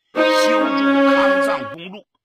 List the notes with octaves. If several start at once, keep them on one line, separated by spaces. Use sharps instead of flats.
D#4 C5
C#4
C#5